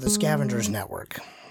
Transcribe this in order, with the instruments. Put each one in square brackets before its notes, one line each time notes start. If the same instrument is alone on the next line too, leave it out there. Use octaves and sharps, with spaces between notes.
[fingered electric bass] G#3